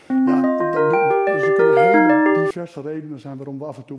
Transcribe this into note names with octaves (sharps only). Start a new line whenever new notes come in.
C4
F4
D#5
F4
A#4
G5
G4
D5
G4
A#4
F5
D#4
D5
G4